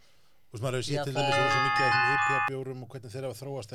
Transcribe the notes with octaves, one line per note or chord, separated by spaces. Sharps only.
G#5 D#7 F7 F#7
D#6 F6 A6 C7
C#6 D#6 G#6 C7
G#5 A6 A#6 D#7
C6 F#6 G6 A6 E7
D6 D#7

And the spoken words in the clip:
Þú veist, maður hefur Mm. Séð til dæmis er- rosa mikið af þessum IPA bjórum og hvernig þeir hafa þróast